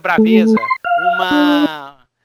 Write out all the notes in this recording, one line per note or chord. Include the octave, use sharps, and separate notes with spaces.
A3
C6
F5
D4